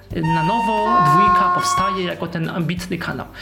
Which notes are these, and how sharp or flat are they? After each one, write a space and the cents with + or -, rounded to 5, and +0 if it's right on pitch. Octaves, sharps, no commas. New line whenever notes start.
A#5 -20
F4 +40
C#6 -5